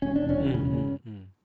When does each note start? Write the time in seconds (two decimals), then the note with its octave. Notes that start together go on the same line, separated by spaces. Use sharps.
0.02 E1 C#4
0.16 D4
0.29 E1 C#4
0.54 C#3